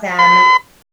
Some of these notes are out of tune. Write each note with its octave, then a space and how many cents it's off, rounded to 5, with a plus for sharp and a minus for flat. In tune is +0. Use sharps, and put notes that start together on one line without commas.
B5 +45